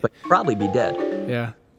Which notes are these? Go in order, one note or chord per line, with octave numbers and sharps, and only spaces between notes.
D#4 C#6
F5
A#4 B4 G5 G#5
F4 A4 C5 D5 D#5 G5
D4 E4 F#4 G#4 C#5 D5
G3 C#5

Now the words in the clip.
But you'd probably be dead. Yeah.